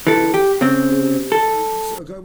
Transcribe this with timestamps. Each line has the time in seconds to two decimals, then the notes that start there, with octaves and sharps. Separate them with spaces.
0.07 E3 A4
0.34 G4
0.61 C#3 C4
1.32 A4